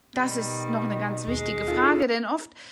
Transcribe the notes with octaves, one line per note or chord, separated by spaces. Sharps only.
B2 D#3 G3
D#2 G#3
D#4 F4 A4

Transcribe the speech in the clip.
Das ist noch eine ganz wichtige Frage, denn oft